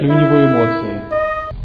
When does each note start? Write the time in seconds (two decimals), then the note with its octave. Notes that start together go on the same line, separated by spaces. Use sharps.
0.10 E4
1.11 D#5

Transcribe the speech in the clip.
ли у него эмоции,